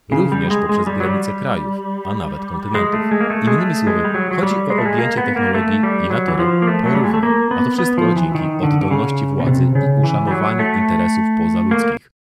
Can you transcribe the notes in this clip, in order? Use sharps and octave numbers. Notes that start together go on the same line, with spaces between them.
C#3
G3
G#3
G#3
G3
F#3
G3
G#3
A3
G#3
A#3
A3
G#3
A3
G#3
G3
F#3
F#3
G3
G#3
A3
G#3
A#3
B3
A#3
A3
G3
F#3
E3
F3
A#3
A3
F#3
G3
G#3
A3
A#3
B3
B3
F3
E3
D#3
D3
D3
C#3
B2
C3
C#3
E3
G3
F#3
A3
A#3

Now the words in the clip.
również poprzez granice krajów, a nawet kontynentów. Innymi słowy, chodzi o objęcie technologii i natury porówno. A to wszystko dzięki oddolności władzy i uszanowaniu interesów pozaludzkich,